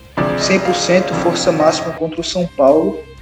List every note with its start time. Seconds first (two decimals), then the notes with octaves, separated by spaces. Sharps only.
0.17 D2 C3 F3 G#3 D5
0.41 D#5
0.65 F5
1.12 F1 F2 D3 F3
1.60 D#5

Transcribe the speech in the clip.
100% força máxima contra o São Paulo